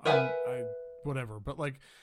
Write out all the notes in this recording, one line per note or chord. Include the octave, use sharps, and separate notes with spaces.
A#4 B4 E5 F#5 G#5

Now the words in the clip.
I'm i whatever. But like